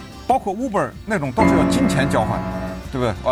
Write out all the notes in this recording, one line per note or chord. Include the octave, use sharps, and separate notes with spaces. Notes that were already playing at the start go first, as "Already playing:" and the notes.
A#1 F#2 C#3 E4 B5 C7